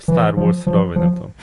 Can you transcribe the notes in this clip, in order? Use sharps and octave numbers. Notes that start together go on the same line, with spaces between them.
E3
F3
F3
F3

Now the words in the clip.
Star Wars-ra, vagy nem tudom.